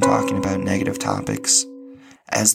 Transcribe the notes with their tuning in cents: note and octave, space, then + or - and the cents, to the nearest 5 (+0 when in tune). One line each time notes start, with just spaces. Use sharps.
C#4 -40 B4 +0 C6 -25